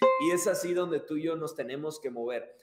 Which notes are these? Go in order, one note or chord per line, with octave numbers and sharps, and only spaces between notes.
C5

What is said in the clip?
Y es así donde tú y yo nos tenemos que mover.